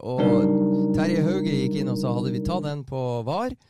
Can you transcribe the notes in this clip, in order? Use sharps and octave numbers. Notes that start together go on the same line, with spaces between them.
C#3 F#3 G3 D4 D#4 A#4